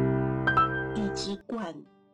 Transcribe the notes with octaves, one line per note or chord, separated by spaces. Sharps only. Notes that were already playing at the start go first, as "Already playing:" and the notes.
Already playing: C2 C3 G3
G6
E6